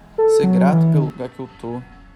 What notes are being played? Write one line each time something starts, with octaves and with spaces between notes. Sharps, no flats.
A4
F#3
E3
D#3